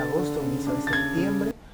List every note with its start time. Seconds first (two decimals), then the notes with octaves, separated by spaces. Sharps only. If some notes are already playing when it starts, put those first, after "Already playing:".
Already playing: D3 A6
0.17 D3
0.42 C#3
0.67 D4
0.87 A6
0.92 C#3 G#6
1.17 C#3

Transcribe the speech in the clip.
agosto, inicio de septiembre,